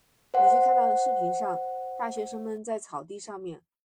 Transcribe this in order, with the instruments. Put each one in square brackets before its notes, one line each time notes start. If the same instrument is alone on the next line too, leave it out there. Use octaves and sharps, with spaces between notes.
[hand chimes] C5 F#5